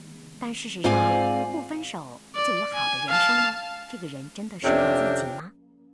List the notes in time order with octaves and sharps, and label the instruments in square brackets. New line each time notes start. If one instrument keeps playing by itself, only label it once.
[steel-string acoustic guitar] G#2 C4 F4 D5 F5 G#5
[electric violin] D5
G#5
F5 A5
[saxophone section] F2 C3 C#4 D4